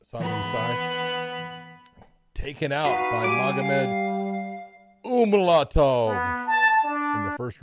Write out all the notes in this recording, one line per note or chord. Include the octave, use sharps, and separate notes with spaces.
E3 B3 B5
D#4 F#4 B4 F5
G3 G#5 D6
F5
B3
A5
D4